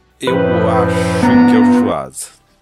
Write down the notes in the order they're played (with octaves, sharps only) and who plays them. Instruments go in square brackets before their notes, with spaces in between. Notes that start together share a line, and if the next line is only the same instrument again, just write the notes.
[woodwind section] F#2 A2 F3 [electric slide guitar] B4
[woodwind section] G#2 D4 A#5 [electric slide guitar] B3
[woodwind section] G2 F4